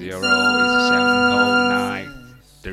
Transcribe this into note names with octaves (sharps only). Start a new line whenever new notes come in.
B3 F6